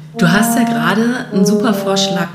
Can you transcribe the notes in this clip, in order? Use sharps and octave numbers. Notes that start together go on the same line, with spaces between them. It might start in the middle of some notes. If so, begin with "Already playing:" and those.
A#3
G#3
G3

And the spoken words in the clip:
du hast ja gerade einen super Vorschlag